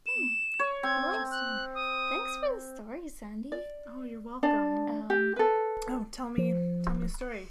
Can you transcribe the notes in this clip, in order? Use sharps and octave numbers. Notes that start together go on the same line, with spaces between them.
E7
C#5
C4 G#6
F#6
D#6
D5
D4 D5 A5
G4
A4 B4
F3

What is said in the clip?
Well, Interesting. thanks for the story, Sandy. Oh, you're welcome. Um, Oh, tell me, tell me a story.